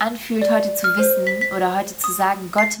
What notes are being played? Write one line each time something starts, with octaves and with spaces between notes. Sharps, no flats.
D5
F6
C5
B6
B6
D#6
C7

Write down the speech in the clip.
anfühlt, heute zu wissen oder heute zu sagen, Gott